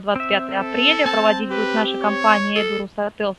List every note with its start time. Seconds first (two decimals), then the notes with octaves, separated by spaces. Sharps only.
0.16 C4 E5
0.51 A4
1.06 C4 A5
1.50 G4 B4
2.02 C#5
2.55 A4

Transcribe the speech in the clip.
25 апреля. Проводить будет наша компания Edurus Hotel